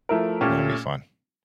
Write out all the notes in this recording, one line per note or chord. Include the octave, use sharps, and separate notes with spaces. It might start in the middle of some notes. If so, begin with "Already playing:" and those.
F3 A3 E4 A#4
A#2 A3 C#4 G4